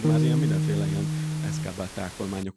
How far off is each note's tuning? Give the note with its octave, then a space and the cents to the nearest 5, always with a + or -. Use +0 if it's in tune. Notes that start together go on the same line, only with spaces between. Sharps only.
D#3 -5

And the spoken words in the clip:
már ilyen mindenféle ilyen eszkábált tákolmányok